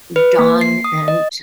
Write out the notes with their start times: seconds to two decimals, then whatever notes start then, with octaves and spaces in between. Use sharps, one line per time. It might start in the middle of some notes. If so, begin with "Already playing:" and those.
0.16 B4
0.39 A#3
0.61 C7
0.84 D#6
1.08 D#5